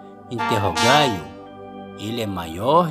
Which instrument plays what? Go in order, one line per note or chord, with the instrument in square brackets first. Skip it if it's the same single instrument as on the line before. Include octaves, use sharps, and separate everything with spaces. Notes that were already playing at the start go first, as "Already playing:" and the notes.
[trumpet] A#3 [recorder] A5
[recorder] A5
G#5
[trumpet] A#3 [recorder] A5